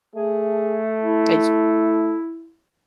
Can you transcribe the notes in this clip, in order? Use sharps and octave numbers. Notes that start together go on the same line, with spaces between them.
A3 G#4
E4